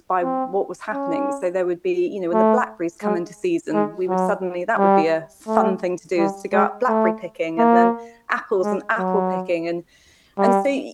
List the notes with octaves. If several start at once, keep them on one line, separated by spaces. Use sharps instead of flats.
C4
C#4
A3
G#3
G#3
F#3
G3
A3
G3
G#3
A3
A#3
G#3
F#3
G3